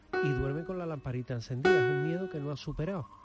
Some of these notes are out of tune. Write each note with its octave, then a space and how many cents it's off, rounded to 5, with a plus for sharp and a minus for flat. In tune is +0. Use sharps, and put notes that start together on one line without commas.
F#4 +5
F#4 +0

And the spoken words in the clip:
y duerme con la lamparita encendida. Es un miedo que no ha superado.